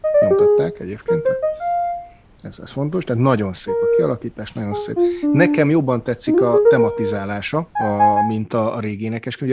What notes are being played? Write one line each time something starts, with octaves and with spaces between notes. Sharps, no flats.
D#5
D5
D#5
G4
G#4
A#4
C5
D#5
F5
A#4
G#4
F4
D4
D#4
F4
G4
G#4
A#4
A#4
G#5
G5
G#5
G#5